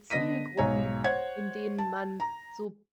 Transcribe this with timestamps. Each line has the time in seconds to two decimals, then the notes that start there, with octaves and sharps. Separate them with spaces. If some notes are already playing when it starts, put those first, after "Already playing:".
0.10 D3 B3 D#5 A#6 B6 D#7
0.57 B1 G#2 C#5 G#5 A#5
1.04 C5 C#5 F#5 G#6
1.78 A5
2.20 A#5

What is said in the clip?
Zielgruppen, in denen man so